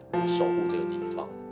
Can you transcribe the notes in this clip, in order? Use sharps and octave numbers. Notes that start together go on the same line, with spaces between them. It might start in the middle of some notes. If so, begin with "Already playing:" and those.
F3